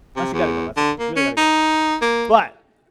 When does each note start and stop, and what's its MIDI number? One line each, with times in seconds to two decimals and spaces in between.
0.16 0.31 48
0.33 0.66 40
0.77 0.91 50
0.99 1.10 58
1.16 1.29 61
1.37 1.96 63
2.01 2.29 58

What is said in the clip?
Unless you got to go, that's okay. If you really got to go, it's all right. But